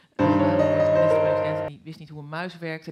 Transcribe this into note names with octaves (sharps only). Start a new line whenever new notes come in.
G2 D#3 C5
C#5
D#5
D#5
C5
A#4
C5